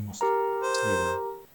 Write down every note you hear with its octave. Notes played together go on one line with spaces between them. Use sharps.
G4 A#4 A#5
C5